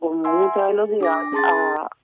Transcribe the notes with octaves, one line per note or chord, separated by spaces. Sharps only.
E5 F#5 G#5 C6 E6
G#4
D4 D6 A#6
C#4 G#4 A5 C6 A6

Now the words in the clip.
con mucha velocidad a,